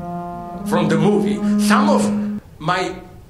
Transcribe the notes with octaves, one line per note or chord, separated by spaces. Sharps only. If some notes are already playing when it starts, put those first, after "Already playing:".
Already playing: F3
G#3
G#3